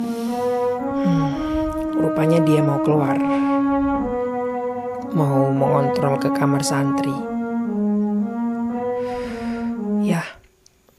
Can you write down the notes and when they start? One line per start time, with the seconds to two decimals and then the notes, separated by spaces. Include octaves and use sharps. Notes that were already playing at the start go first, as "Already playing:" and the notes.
Already playing: A#3
0.30 B3
0.83 C#4
1.35 D#4
1.88 D#4
2.94 C#4
4.00 B3
5.05 C#4
5.58 B3
6.11 C#4
6.63 C#4
7.16 A#3
7.69 G#3
8.22 A#3
8.74 B3
9.27 A#3
9.80 G#3